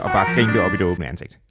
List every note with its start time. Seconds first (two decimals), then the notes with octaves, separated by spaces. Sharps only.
0.06 F#4
0.17 A#4
0.27 F3
0.38 G#3
0.48 D4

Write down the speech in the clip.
og bare grine det op i det åbne ansigt.